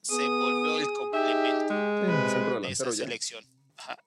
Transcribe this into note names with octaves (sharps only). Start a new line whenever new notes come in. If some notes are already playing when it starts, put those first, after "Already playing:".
B3 G#4 D#6
D#4 G4 E5
G#3
C3 B4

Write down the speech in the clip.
Se volvió el complemento de, centro de esa selección.